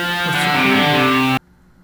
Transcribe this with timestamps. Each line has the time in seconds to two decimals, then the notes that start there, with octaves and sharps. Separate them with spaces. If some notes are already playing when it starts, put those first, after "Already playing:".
Already playing: F3
0.35 D3
0.54 C3
0.73 D3
0.92 C3